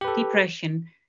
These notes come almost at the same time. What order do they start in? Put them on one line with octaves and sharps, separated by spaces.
G4 B4 A4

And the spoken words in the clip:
depression,